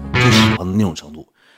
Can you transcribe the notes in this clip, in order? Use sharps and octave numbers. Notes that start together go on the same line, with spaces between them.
B2
A2